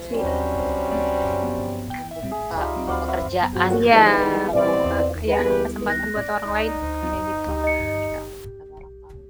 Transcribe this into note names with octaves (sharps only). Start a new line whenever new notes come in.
G2 C3 F#3 G3 C4 C#4
G#4
G3 D#4 F4
F#4 D5 F5 B5
F#4 B4 E5 F5
C#3 F3 F#3 F#4
D3 E3 G3 G#3 B3 D#4
G2 B2 C4 E4 D5
D3 A#3 G4 G#4 B4
F#6 A#6
D#4
D#5 C#7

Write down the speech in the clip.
sih. Membuka pekerjaan. iya membuka membuka ya pekerjaan gitu kesempatan buat orang lain kayak gitu.